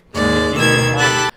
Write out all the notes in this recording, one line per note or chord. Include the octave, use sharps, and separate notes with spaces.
D#2 G#2 G#3 D5
D2 B2 D#3 E6 G#6
G4 A4 A5 B5 F#6